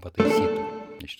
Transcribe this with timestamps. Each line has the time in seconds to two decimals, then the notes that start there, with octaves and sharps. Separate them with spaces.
0.20 A3
0.25 D4
0.30 A4